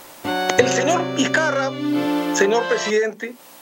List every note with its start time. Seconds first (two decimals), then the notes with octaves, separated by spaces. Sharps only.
0.25 F#3 D4 F#5
0.58 C3
0.90 D5
1.65 D4
1.95 F3 A4
2.56 C5 D5 E5 B5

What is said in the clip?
El señor Vizcarra, señor presidente,